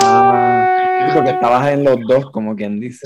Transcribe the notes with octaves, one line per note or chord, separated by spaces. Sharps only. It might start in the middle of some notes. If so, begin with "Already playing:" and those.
Already playing: G4
F#4